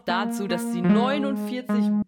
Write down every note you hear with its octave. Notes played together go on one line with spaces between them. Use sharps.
A#3
A#3
F3
G#3
G#3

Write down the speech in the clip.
dazu, dass die 49